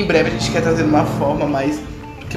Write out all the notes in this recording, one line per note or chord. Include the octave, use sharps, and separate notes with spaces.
A#1 A#2 C#3 F3 A3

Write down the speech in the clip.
em breve a gente quer trazer de uma forma mais que